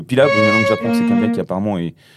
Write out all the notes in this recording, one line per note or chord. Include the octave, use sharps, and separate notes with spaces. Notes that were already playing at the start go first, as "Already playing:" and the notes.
C#5
A#3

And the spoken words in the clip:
Puis là, maintenant que j'apprends que c'est quelqu'un qui apparemment est